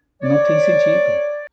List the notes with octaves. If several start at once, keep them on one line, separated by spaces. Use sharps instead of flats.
C#5 D5